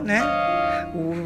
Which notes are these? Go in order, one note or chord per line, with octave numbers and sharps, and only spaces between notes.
C#5 D#5 F5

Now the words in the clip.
né? O